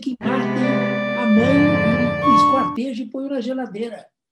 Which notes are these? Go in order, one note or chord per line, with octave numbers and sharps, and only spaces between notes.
C3 G#3 B3
D5
F2 G#2 D3
D4 C#6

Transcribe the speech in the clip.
que matem a mãe e esquartejem e ponham na geladeira.